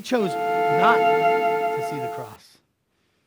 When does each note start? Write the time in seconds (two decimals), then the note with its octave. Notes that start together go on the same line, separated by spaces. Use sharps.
0.24 A4 F5